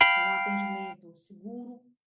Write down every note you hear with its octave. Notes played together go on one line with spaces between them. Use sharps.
F5 G5 B5